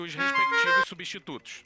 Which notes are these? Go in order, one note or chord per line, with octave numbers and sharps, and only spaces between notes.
C#4
C6
A#4
C5